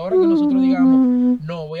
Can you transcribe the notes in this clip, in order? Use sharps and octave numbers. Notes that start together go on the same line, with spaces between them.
F#4
E4
D4
C4
C4
B3